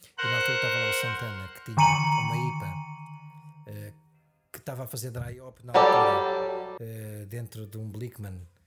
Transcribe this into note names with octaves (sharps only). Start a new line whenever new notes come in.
A#4 C5 F#5 F#6
D3 D#3 A#5 C#7 D#7 F#7
F#3 G3 G4 A4 D5